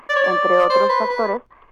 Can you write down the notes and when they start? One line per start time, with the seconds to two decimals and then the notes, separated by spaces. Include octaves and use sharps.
0.09 D5
0.16 C#5
0.24 D5
0.69 C5
0.89 B4
1.09 B4